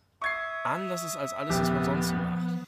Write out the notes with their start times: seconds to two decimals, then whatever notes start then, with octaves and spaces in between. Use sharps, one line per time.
0.22 E5 C#6 D#6 G#6 C7
1.49 D#1 F3 B3 G4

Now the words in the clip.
anders ist als alles, was man sonst so macht.